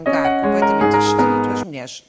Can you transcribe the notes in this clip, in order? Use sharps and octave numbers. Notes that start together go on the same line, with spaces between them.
C#4 D#5
F#5
G#3 C#5
A#4
G#2 G#4
A#4
G#4
B3 A#4